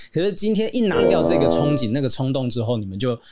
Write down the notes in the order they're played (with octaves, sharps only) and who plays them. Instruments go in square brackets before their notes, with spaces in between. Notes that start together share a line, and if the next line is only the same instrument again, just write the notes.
[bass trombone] E2 [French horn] A#4
[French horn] D5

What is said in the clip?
可是今天一拿掉这个憧憬、那个冲动之后，你们就